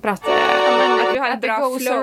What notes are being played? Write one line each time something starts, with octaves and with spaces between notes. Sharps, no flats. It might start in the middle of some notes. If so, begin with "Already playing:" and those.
F#4 A4 D5 F#5 A#5